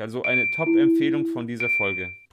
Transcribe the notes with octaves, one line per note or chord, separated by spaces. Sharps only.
D7
E4
D7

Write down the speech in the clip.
Also eine Top-Empfehlung von dieser Folge.